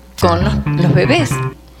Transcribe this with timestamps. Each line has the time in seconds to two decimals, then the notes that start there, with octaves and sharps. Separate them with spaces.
0.22 F#2
0.41 C#2
0.66 D3
1.04 B2
1.19 A#2
1.31 C3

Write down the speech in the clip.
con los, bebés.